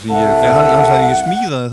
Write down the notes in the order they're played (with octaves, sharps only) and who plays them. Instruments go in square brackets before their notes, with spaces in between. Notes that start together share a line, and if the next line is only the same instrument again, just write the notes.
[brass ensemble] C2 E5 [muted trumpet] A4 [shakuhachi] F#5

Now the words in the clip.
sem ég Nei, hann, hann sagði ég smíðaði